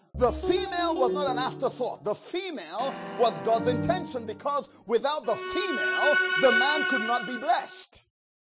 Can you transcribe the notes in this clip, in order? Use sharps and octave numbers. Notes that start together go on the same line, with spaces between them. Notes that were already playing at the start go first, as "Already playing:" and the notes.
C#2
D#4
F#4
G5
E4
F#4
F#3
D3
A2 F3 G3 B3
G2 D#3 D4 A#4
F#4 F#5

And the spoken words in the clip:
The female was not an afterthought. The female was God's intention because without the female, the man could not be blessed.